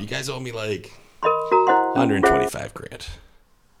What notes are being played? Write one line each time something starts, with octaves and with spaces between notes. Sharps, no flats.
A#4 D#5 B5 C6
F#4 A#4 A#5
E4 C5 D#5 F#5 C6
C#4
F4 G#4 C5 E5 F#5